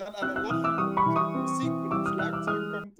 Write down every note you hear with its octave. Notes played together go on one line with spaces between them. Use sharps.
C4 E6 F#6
E6 F#6
E3 D#6 F6
D6 E6
G3 C#6 D#6
B5 C#6
E3
C#6 D#6
C4
E3
G3 D6 E6
D#6 F6
E3 E6 F#6
D6 E6
G#3 D#6 F6